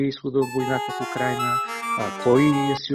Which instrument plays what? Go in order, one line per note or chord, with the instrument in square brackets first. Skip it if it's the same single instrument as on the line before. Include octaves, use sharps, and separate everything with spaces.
[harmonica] A5
G#4
F#4
F4
G#4
E6
A#3
D6
G3
D4
C#5
G#4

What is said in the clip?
е изхода от войната в Украина, кой си